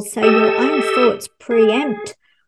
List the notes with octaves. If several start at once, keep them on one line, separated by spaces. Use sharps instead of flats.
G4 A4 D#5 E6
G#4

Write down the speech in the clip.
So your own thoughts preempt